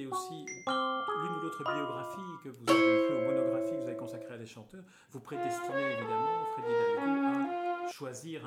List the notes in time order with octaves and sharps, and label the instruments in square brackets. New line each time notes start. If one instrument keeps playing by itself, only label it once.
[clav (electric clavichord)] F#4
[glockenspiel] C7
[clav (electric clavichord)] C4 [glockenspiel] D6 F6 G7
[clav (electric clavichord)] G#4
[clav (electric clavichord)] F4 D#5 [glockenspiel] B5
[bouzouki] E4 C5 C#5
[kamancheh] F4
C#5
A4
A#4
C#4
F4